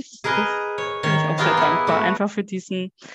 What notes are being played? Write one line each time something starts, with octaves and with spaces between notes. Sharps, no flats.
G#4 A#4 B4 D#5
C#5
D#3 C#5
B3 D#4 F4 G4 G#4 A#4
B3 E4
A3 F#4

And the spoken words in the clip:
Das bin ich auch sehr dankbar, einfach für diesen